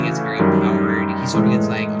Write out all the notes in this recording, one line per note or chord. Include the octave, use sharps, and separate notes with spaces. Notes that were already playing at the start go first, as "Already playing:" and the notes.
Already playing: C#3 E3 A3 C#4 F#4
F#2 D#3 G3
A2 E3 G#3